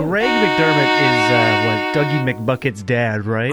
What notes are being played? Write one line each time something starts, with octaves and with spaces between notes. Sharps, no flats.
D#4 F#4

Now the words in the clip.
Greg McDermott is uh, what Dougie McBucket's dad, right?